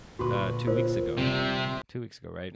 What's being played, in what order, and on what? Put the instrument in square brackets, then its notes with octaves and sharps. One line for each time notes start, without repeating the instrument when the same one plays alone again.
[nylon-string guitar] D2 A#2 B4 [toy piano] F#4 B5 C#6
[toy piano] F4 A#4 C5
[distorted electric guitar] C3 [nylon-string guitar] G3 C4